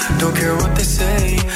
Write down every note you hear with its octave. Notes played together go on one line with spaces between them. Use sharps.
F2 D3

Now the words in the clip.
Don't care what they say,